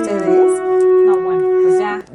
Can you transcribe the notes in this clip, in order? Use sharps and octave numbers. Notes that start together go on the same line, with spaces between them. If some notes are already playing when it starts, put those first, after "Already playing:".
Already playing: E4
F#4